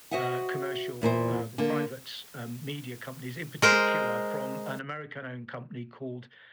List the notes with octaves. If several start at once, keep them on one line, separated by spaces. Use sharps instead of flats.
F#4 C5 D#5 E5 F#5
E2 A#2 A4 C5
D3 A#3
G#3 A#4 C5